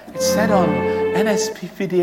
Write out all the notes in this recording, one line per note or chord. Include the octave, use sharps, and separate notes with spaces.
F#2 C#3 F#3 A3 D4 C5
A4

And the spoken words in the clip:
It's said on NSPPD